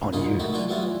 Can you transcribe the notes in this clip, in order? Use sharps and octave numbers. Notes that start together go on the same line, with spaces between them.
C2 C#3 E3 A#3 F4 D#5
C#2
B2 D#3 A3 B3 F#4
D3 E3 F#3 D4 F4 B4
F#3 G3 A3 B3 E4 F4
E3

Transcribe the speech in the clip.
on you.